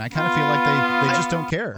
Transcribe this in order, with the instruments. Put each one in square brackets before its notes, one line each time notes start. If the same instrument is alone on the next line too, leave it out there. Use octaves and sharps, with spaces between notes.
[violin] B3 [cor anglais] F4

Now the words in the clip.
I kind of feel like they, they just don't care.